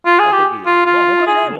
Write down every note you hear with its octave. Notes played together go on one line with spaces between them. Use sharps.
F4
G#4
G4
F4
F4
G#4